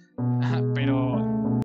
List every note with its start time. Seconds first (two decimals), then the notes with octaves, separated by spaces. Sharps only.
0.18 B2
0.49 G#3
0.80 C#2
1.13 A3
1.45 B2